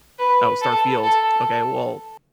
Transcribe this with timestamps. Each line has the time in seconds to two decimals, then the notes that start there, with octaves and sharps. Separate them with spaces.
0.19 B4
0.62 A4
1.03 A4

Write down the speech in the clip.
Oh, Starfield. Okay, well,